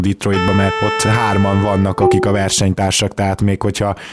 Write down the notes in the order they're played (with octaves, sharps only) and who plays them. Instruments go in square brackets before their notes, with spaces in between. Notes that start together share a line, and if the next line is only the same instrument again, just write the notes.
[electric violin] A4
[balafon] F#4 G5